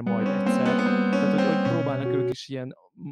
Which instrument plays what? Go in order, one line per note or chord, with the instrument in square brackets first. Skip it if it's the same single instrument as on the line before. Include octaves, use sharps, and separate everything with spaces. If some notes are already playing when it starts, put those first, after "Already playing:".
[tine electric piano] G3 [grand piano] B3
[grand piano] C4
C#4
[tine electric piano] A#3 [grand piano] C4
[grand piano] B3
B3
[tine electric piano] G3 [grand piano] C4
[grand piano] C#4
[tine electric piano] G3
[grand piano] C4
[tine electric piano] B2 [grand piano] C#4
[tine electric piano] F#4